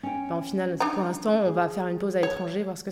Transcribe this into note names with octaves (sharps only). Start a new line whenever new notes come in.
C#4 G5
D4 D#4 A#5
G#4
C#5